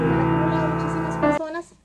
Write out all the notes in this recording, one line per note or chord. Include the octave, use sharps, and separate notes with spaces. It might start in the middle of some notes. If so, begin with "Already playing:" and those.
Already playing: D2 C3 E3
D4